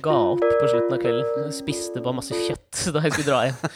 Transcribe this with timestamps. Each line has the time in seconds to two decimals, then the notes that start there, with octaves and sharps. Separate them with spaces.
0.10 F4
0.42 A#4 D5
0.74 F4
1.05 A#4 D5
1.36 C#4
1.68 F4 A4 D5
1.99 C#4
2.31 F4 A4 D5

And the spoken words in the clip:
Ga opp på slutten av kvelden. Jeg spiste bare masse kjøtt da jeg skulle dra hjem.